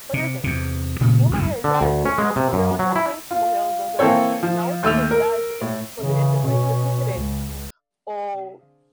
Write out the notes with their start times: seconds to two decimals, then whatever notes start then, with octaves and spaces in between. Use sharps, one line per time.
0.14 C3
0.44 E2 C3
1.00 A#2 C#3 E3 A3
1.31 F#1 C2 G#2 D3
1.64 D3
1.81 D2
2.05 C#4
2.18 G#3
2.36 C3
2.53 F#2
2.79 F#3
2.96 E4
3.31 F4
3.99 E3 A#3 C4 A4 C#5
4.43 F3
4.83 D#2 A3 E6 F7
5.11 A#4
5.61 A2
6.01 C#3 E3
6.47 B2 C#4
7.15 C#2